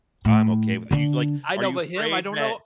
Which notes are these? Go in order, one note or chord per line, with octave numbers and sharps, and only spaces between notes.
A2
D3 D4